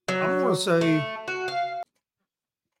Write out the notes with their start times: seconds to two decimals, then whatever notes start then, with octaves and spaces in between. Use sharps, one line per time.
0.08 F#3
0.81 A3
1.28 F#4
1.48 F5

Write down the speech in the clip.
I'm going to say.